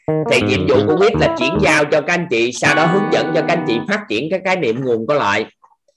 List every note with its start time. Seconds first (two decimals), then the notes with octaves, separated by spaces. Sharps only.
0.08 D#3
0.26 A#3
0.41 G#2
0.56 F#2
0.74 G#2
0.89 F#4
1.01 F5
1.14 D#2
1.26 E4
1.41 E4
1.55 D#2
1.68 D#4
2.65 D#3 B3 G4 F#5 C#6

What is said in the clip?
Thì nhiệm vụ của quyết là chuyển giao cho các anh chị sau đó hướng dẫn cho các anh chị phát triển các khái niệm nguồn có lợi.